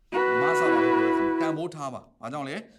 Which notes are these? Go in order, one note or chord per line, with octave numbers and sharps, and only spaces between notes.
F#4 B4
E4